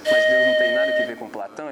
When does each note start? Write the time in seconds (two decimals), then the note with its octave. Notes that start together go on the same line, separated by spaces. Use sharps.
0.06 D#5